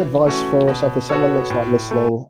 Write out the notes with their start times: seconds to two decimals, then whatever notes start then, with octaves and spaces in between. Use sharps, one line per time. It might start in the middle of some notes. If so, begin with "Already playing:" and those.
Already playing: E3
0.26 A3 C#4 F#4
0.68 B2
1.09 B3 F#4 A4 C#5
1.50 A2
1.91 A3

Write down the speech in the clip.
advice for so if there's someone that's like listening